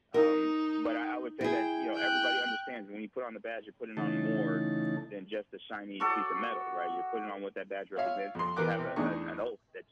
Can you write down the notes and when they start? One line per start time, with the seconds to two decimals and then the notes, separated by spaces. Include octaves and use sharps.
0.14 D#4 A#4
1.41 E4 G#4 G5
1.94 G5 F#6
3.97 C#3 E3 A3 D#4 A5
6.00 F#4 A4 D5
7.96 F4 C#5 E5 F5
8.35 F2 C6
8.56 E2 E3 A#4 G5 D6 F#6
8.79 C3
8.96 E2 A3 D4 D#4 G#4 C#6